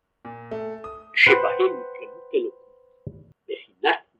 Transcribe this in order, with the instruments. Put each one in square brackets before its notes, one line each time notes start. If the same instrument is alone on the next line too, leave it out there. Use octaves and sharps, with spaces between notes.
[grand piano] A#2
A3
D#6
[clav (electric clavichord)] B4 C5 F#5 G5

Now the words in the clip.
שבהם התגלות אלוקות, בחינת